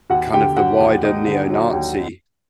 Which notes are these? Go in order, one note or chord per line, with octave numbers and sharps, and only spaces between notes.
D#2 F#4 F#5
D3 G4 G5
F#3 F#4 F#5
D#2
D#2 D#4 D#5
D3
F#3
D#2